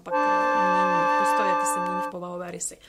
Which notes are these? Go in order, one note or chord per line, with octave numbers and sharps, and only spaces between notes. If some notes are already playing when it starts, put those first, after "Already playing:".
D4 C5 A5 D6